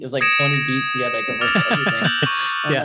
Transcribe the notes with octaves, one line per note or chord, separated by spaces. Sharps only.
D#6 G#6 A#6 C#7 D7 E7
A#6
D6 E6 F6 A6 F7
F6 A6
F#6 G6 F#7
C#6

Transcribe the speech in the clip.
It was like 20 beats. He had like a verse for everything. I'm Yeah.